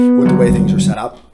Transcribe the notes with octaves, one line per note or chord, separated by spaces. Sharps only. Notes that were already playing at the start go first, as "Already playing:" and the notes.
Already playing: B3
G2 D3 F#3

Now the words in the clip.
with the way things are set up.